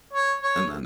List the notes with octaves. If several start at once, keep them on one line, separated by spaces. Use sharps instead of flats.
C#5
C#5